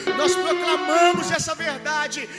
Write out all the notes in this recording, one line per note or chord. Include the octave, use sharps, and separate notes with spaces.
F#4
F4
F#4
F4
F#4
F4
F#3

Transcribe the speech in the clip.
Nós proclamamos essa verdade